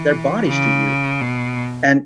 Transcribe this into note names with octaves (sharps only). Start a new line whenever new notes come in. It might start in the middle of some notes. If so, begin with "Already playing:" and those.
Already playing: E3
C#3
B2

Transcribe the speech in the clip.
their bodies to you. And